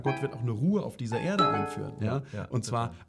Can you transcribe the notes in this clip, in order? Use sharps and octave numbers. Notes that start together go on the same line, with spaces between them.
E4 G5 G#5
G#5 A5
D4 G#4 G#5 E6
A4 F#5 G#5